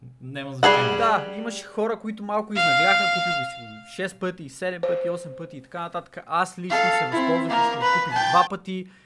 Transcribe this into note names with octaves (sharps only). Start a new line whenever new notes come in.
G3 G#4 A4 F#5
F5
C5
A4 F5
C4 E4
A#3 A#4
B4
G5 A5